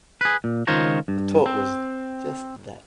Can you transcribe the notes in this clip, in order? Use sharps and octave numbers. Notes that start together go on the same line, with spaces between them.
G#4 B4
A#2
C#2 D#3 F4 C5 C#5 A#5
G2
C4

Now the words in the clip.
The talk was just that